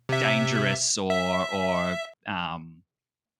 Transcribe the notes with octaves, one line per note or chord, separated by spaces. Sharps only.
C3 E5
E5